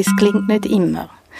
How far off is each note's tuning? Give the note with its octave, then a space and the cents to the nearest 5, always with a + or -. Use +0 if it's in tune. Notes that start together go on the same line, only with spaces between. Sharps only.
G3 -5